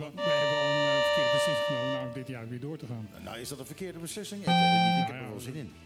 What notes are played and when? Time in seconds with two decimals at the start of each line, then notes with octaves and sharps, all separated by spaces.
0.20 D5 A#5
4.47 F3 G5